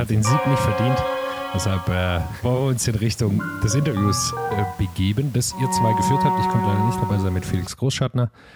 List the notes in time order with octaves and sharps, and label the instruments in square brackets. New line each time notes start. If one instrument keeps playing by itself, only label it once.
[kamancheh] C#4 G#5 [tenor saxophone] C5 [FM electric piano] F#5 A#5 D6
[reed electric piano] E3 F3
G2 D4 C6 F6 F#6
C#5
E2 B2 G#5 D6
A#4 G5
E2 F#5 B5
[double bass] F#3 [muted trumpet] A#5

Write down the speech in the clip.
hat den Sieg nicht verdient. Deshalb äh, wollen wir uns in Richtung des Interviews äh, begeben, das ihr zwei geführt habt. Ich konnte leider nicht dabei sein mit Felix Großschattner